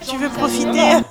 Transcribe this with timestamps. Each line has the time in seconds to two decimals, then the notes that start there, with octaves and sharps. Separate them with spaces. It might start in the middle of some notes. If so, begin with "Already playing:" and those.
0.18 F#3
0.22 A#2
0.26 A#3
0.30 G2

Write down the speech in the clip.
euh, Tu veux profiter